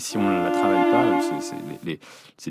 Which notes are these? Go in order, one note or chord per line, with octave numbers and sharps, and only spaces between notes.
D4 F4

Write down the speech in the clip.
si on la travaille pas, c'est